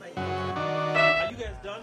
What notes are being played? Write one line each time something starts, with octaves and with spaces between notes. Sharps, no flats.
F#2 C#3 F#3
D#3 D4 F#4
E5